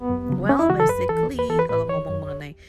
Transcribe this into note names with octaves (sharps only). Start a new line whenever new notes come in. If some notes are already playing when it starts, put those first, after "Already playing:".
Already playing: B3
F#2
C#3 F#3
E2 C#4
E4
C#3 E3 F#4
A4
F#2 B4
E3 A4
E2
B4
E3 A4
B4
A2 B4
E3 C#5
F#2